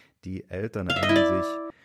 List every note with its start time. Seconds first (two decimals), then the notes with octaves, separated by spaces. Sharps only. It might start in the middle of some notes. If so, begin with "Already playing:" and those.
0.90 F5
0.96 E5
1.03 D#5
1.09 E4
1.16 D5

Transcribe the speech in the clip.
Die Eltern erinnern sich,